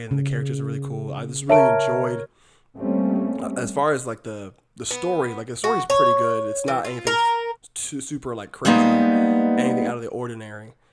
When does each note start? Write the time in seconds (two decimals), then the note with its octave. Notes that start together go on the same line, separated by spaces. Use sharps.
0.11 C#3
1.50 A#4 C#5 E5 A5 D7
2.77 G3 A3 A#3 C4 C#4
4.91 B3
5.64 F#4
5.90 C#5
6.68 E3
6.85 F4
7.07 A#4
8.65 G3 G#3 A#3 B3 D#4